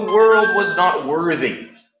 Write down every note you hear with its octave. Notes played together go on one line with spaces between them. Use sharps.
C6
A5
F6
G6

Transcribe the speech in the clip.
world was not worthy,